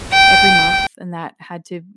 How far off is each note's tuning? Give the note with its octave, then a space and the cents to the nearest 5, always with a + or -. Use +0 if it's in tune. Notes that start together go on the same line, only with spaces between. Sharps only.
G5 -15